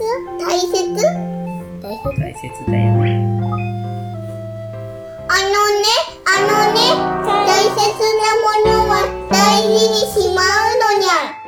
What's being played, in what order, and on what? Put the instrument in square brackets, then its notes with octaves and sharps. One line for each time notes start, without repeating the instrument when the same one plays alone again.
[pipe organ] F4
F3
[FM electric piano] A2 [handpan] G3 F4
[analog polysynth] C3 D#3 F#3 D#4 F#4 G4
[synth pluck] B1 [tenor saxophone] F#3
[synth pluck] G3 [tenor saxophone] A3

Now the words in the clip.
大切？大切？大切だよね。あのね、あのね、大切なものは大事にしまうのにゃ。